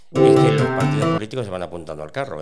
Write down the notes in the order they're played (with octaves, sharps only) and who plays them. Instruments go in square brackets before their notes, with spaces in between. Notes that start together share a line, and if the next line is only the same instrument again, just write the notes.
[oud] D3 [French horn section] E3 C4 G4
[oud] D3
C3
D3
E3